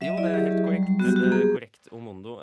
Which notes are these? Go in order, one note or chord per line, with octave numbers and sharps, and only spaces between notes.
F#3 E5
D#5
E4 D5
G#4
F#3 G4
F#3
G3
G3
B3 F#4
G4
F#4
G4
A#3 G#4